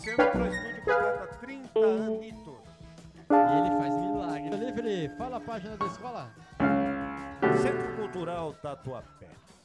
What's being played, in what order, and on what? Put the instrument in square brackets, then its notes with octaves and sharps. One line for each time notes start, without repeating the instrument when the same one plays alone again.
[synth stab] B6 C#7
D4 B4 C#5 F5 G5
B1
A#6
G#4 B4 F5
[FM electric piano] A3
[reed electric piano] D4 G#4 F5 A5
[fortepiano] C#6
C#2 C#3 F5
B2 D3 A3 C#4 F#4 G4